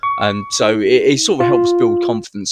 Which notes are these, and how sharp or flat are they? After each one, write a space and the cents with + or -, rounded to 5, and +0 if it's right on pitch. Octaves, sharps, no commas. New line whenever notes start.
C#6 +20
D#4 +40
F4 +0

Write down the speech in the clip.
and so it, it sort of helps build confidence.